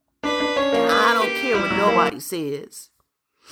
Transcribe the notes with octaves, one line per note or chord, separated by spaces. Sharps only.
D4 B4
D4
C#4 C#5
A#3
B4
G4
G3 E4
F#3
A#3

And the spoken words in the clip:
And I don't care what nobody says.